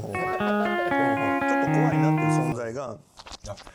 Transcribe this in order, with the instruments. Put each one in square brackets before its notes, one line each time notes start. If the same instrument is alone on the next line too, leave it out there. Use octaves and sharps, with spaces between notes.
[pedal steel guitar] F#4
G#3
F4
C#4
F4
C#4
D#3
D#3
F4